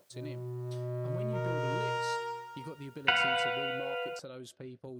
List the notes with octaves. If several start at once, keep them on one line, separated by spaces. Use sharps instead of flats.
B2
A#4
B4 F5 F#5